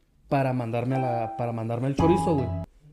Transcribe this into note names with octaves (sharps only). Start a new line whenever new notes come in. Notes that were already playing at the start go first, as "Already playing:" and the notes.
E4 G5
F#2 E3 C#4 G#4 G#5 B5
E5